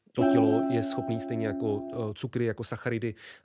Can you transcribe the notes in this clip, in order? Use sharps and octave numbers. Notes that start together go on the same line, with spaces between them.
C#4 F4 E5 G5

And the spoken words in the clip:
to tělo je schopný stejně jako eh, cukry, jako sacharidy,